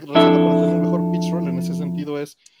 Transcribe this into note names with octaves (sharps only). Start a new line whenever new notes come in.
F2 D4 E4 A4 E5